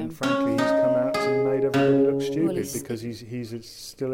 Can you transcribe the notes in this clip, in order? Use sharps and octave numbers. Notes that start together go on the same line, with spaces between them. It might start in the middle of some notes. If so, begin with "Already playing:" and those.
C#4
D#4
G#4
C#3